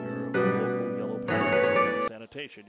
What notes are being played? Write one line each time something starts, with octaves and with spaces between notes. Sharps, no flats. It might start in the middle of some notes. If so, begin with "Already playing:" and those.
Already playing: B2 A3 C#4 A4
B2 G3 B3 B4
A2 E3 B3 C#5
C#5
B4
C#5
D5